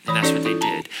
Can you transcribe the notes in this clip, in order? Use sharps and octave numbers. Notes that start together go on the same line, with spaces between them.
E3 C#5 B5
C#4 D#4 F#4 A4 C#5 D5
E4 F4 A4
A5 A#5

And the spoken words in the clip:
And that's what they did.